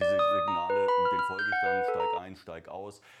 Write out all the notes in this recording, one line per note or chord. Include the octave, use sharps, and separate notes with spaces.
D5
D#6
A#5
B4
B5
F6
F6
G6
F#5
B4
A4
A#5